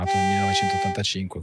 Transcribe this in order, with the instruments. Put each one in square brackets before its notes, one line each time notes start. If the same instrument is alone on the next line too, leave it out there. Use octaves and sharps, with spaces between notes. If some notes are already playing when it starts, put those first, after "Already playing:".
[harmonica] G4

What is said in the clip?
nato nel 1985,